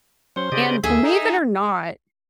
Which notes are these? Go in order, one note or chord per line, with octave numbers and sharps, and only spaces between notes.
F#3 C#4 C5
C#3 G4 D5 D#5
D#2 G#4 A4 E5
D#4